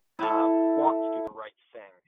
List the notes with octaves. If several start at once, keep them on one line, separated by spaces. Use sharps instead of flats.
E4 A4